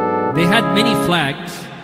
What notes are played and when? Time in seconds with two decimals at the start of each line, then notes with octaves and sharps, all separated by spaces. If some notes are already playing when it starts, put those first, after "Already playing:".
Already playing: G#2 F#3 B3 D4 A4
0.31 C#3 G#3 C#4 E4 G#4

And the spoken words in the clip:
They had many flags,